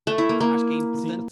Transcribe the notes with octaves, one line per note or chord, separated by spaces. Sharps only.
A3
E4
A#3
A#3